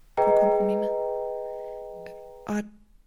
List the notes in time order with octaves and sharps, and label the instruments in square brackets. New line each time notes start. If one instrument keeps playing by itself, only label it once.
[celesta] G#4 B4 D#5 G5 A#5